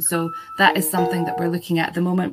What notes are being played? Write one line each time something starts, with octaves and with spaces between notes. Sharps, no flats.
E6
D#4 A#4
F4 A#4 F#5 G#5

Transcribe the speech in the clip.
So that is something that we're looking at at the moment.